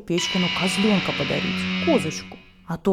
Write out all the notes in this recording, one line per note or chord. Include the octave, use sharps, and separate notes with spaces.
F#2 B5